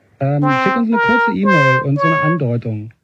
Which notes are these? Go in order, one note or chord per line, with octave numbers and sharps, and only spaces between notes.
C4
A#4
C5
C#5